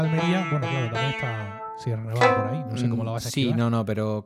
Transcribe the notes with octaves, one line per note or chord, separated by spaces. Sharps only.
A3
E3
E3
A3
B3 C4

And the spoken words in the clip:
Almería, bueno, claro, también está Sierra Nevada por ahí, no sé cómo lo vas a Mm, Sí, esquivar. no, no, pero